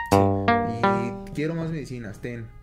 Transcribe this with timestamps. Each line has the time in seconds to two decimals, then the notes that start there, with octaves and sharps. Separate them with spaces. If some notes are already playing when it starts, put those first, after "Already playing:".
Already playing: A#5
0.12 G2
0.48 A#3
0.84 G3